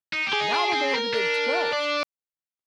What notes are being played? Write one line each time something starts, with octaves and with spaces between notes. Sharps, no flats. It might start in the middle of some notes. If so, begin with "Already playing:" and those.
D#4
G4
G#4
D#4
D4
C4
A#4
D4
D5